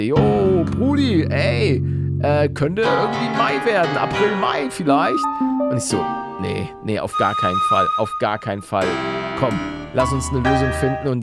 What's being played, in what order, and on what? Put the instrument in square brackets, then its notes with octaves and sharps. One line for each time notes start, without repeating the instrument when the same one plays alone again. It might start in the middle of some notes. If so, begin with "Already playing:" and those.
[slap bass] F#1 C#2
[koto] C#3 G3 G#3 B3 C#4
D#3 A3 A4 E5
C#4 D4 C#5 G5
G#4
C3 A#3 D#4 G#4 F#5
G3 A#4 B4 C#5 D#5
[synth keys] C#4
D#6
A5
C4
D5
[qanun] A#3 G4
[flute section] D#6
[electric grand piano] C2 [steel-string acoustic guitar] F3 E4 G4
[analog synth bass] D#1 [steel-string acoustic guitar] D4
[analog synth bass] D#2 [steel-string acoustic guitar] C3 [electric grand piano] B5 C#6
[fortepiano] G4 G5 [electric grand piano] D#5 G#6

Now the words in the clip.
yo, Brudi, ey, äh, könnte irgendwie Mai werden, April, Mai vielleicht. Und ich so, nee, nee, auf gar keinen Fall, auf gar keinen Fall. Komm, lass uns eine Lösung finden und